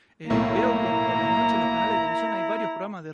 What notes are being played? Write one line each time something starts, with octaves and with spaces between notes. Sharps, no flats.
B1 A2 A#3 E4 A#5